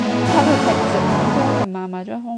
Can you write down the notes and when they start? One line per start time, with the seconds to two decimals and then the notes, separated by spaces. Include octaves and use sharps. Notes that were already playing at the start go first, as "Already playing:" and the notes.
Already playing: A2 G#3 B3
0.25 G#2 F3 A3 C#4 F#5
0.67 F#2 D3 F#3 A3
1.09 A2 G#3 B3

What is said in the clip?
他真的太正了，而且又很妈妈，就哦，